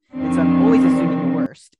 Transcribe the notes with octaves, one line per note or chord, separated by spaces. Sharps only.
F2 C3 D#3 E3 C4 D4